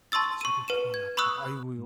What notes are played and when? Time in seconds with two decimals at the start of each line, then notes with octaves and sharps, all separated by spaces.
0.12 A5 C6 C#6 E6 A6
0.41 C#6 D#7
0.68 B4 D#7 E7
0.94 G#6
1.17 B5 C#6 D#6 E6 F#6